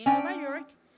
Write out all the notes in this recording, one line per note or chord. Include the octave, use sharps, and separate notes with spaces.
C#4 D4 G5